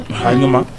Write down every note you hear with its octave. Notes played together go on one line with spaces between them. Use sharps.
C#4 F#4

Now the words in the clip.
hanyuma?